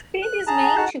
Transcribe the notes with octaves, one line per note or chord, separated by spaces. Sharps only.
F#6
G#4 A5 A#5
D#4 F#4 F#5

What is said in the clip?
felizmente,